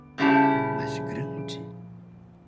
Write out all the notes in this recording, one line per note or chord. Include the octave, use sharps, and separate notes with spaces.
G2 C#3 E4 F#4 G4 A5